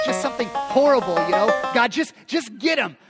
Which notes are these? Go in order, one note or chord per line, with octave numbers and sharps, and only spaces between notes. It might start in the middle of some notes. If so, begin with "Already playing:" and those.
Already playing: D#5
F#3
A#3
A#3
C#4
G#3
G#3
C4
G#3 D5
C#4 D#5
C4 D5
C4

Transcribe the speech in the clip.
Just something horrible, you know. God, just, just get them.